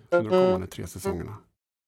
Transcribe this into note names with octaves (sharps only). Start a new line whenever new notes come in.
F3
F#3
G3